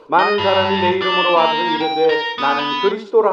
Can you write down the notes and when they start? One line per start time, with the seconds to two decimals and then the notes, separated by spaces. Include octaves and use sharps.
0.19 D#5
0.38 G2
1.01 D4
1.37 A#3
1.80 G5
2.09 A#4
2.38 B3
2.59 B3